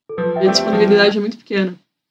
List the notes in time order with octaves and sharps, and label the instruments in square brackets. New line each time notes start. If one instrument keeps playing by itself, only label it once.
[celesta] A4
[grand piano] F3 [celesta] B4
[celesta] E5 G5
[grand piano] A3 C4 G4 D5
[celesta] C5 E5
[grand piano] F3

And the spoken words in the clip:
e a disponibilidade é muito pequena.